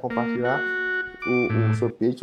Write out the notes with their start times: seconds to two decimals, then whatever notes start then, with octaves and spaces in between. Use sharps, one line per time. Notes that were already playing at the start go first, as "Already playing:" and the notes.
0.10 A#3
0.45 F#4
1.22 D6
1.49 A2